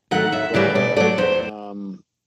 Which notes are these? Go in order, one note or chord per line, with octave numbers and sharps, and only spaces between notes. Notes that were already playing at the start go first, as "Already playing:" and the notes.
D#3 F#3 A3 F#5
D#2 E5
C#3 E3 G3 A#3 D5
B2 D5
F#3 A3 D5
E2 C5